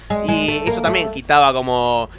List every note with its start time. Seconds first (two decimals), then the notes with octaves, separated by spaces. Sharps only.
0.10 G#3
0.28 G#3
0.48 A3
0.67 A#3
0.87 A3